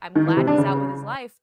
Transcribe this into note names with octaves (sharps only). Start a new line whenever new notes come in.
D#3
E3
C3
D4
C#3